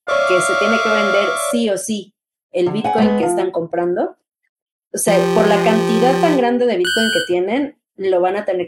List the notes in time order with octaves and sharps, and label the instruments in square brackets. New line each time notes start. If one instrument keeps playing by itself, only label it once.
[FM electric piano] C#5 D5 [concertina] E5 C#6 D6 [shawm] F5
[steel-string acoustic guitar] D3
F#5 G#5
G#3 B3
F3
[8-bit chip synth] F3 [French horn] G4
[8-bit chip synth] F#6 G6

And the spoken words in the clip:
que se tiene que vender sí o sí el Bitcoin que están comprando, o sea, por la cantidad tan grande de Bitcoin que tienen, lo van a tener